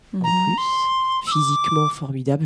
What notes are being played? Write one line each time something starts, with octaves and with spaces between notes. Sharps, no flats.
A#5
C6
E6
D6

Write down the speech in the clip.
en mhm. plus. Physiquement formidable